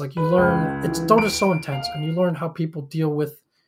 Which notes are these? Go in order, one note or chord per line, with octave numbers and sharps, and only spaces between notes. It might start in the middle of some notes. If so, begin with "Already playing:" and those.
B4
C#2
E3
D7
F5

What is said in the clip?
Like you learn it's Dota's so intense, and you learn how people deal with